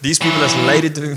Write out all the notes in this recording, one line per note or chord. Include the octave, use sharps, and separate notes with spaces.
E3 F#3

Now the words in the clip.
These people has laid it